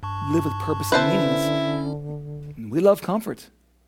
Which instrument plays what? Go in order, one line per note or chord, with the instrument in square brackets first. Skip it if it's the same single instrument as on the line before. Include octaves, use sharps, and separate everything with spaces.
[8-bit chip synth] G2 A5 C#6
[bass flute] D3 [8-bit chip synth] C#4 [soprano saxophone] E4 [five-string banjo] B4 C5 A5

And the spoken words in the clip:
live with purpose and meaning is we love comfort,